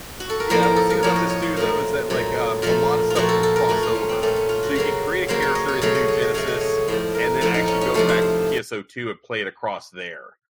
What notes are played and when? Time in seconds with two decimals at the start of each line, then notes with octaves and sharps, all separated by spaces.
0.20 F#4
0.30 A4
0.40 A#4
0.50 A2 F3 A#3 C5
0.63 A#4
0.76 A4
0.90 A#4
1.03 A2 F3 A#3 C#5
1.16 D#5
1.30 C#5
1.42 C5
1.57 A#2 F#3 A3 A#4
2.10 A#2 F#3 A3
2.62 A#2 F3 A3 A#4
3.10 F4
3.15 A#2 F3 A3 F#4
3.29 A4
3.43 A4
3.56 A#4
3.69 A#2 A3 F#4
3.83 F4
3.95 C#4
4.09 C4
4.22 A#2 A3 C#4
4.36 C#4
4.49 F4
4.63 F#4
4.76 C#3 F#3 A#3
5.28 C#3 F#3 A#3 C5
5.42 C#5
5.55 D#5
5.68 C#5
5.82 C#3 F#3 A3 C#5
5.95 D#5
6.08 C#5
6.22 D#5
6.34 C#3 F#3 A3 C#5
6.47 D#5
6.61 C#5
6.88 A2 F3 A3 C5
7.15 A#4
7.41 A2 F3 A3 A4
7.54 D#4
7.68 C#4
7.81 C#4
7.94 C3 F3 A3 C5
8.09 C5
8.22 C5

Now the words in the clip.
Yeah, what's neat about this too, though, is that like um, a lot of stuff will cross over. So you can create a character in New Genesis and then actually go back to PSO2 and play it across there.